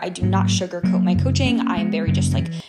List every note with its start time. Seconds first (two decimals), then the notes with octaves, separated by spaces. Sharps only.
0.22 G#2 F#3 A#3
0.83 F#3 A#3
1.15 F#2 C#3
1.46 A#3 C#4
1.77 G#3 B3
2.07 F#2 C#3 F#3 A#3
2.31 F#3
2.38 E3